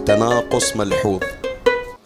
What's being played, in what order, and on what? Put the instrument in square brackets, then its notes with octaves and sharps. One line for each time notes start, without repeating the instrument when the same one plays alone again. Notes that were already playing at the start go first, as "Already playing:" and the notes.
Already playing: [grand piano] G#3 C#4 F#4
[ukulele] D#5
D5
C5
C#5
C5
C#5
C5
B4